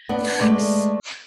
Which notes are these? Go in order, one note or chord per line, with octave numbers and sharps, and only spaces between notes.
B3 D4
G#3 A3 D5